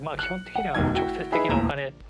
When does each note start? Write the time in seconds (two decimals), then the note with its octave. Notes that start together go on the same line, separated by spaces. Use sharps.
0.19 F#6 C#7
0.56 F#5
0.75 F1 B1 E2 D#3 D#4 G#6
0.94 E4 F#4 G5
1.32 D#4 E4 G#4 B4 E5 B5
1.48 E1 D2 A#2 E4 A#5 E7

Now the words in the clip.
まあ基本的には直接的なお金